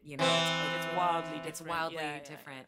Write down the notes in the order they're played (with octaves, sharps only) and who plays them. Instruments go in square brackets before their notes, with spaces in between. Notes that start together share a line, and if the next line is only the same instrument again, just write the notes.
[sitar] E3 C4